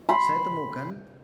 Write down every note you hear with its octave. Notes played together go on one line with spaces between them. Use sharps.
B5 C6